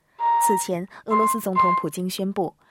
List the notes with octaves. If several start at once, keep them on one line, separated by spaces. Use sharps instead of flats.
A#5
C6
C6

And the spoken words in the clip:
此前，俄罗斯总统普京宣布，